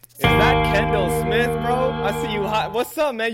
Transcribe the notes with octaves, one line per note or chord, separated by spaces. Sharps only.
G#1 D#2 A#3